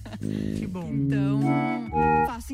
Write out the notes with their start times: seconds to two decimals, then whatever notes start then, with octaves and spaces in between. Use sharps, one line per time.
0.21 G#1
0.91 C#3
1.42 D4 E4 F#5
1.94 D#2 A#4 G#5